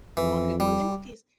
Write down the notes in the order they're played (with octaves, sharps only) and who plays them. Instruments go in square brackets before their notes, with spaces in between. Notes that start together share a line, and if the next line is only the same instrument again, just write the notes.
[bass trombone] F2 [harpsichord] E3
[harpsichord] G3